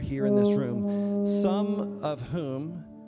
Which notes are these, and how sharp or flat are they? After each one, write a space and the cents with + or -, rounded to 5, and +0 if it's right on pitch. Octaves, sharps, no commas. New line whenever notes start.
G#3 -25
G#3 -45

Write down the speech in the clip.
here in this room, some of whom